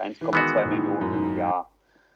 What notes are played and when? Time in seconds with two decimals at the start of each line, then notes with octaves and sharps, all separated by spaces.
0.21 E3
0.33 D#3 E3 G#3 B3 F#4
0.65 G#2
0.72 A2
1.01 F#2
1.13 G#2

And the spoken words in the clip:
1,2 Millionen im Jahr.